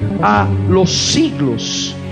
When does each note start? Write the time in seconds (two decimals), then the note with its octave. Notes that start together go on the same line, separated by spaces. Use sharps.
0.02 G#2
0.10 G3
0.19 E3
0.28 G#3
0.37 G2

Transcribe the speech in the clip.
a los siglos